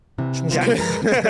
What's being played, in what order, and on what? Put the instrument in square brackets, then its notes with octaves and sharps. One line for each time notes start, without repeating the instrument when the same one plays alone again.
[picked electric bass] C3 [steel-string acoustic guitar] E3
[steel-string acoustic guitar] E3 G3 B3 [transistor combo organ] F4 C5
[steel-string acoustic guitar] G2 F3 A#5 [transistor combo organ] G#3 A#4 B4